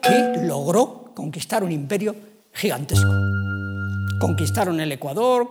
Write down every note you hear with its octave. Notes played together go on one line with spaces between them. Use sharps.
A#3 B4 F#5
G2 F6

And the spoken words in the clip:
que logró conquistar un imperio gigantesco. Conquistaron el Ecuador,